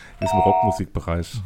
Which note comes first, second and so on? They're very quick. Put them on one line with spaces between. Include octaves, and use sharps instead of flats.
E5 A#5 F#5